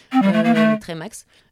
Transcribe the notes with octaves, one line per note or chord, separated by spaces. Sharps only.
C4
G3
A3
A#3
A3